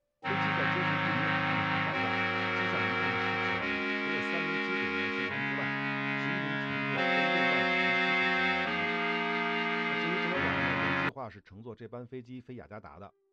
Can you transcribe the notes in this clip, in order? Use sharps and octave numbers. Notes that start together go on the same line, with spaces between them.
G#2 D#3 F#3 C4 D#4
G#2 F#3 C4 F#4 A#4
G#3 C#4 F#4 A#4
C#3 G#3 C#4
F#3 C4 F#4 C5 F5
F3 A#3 D#4 G#4
F2 C#3 F#3 C#4 F4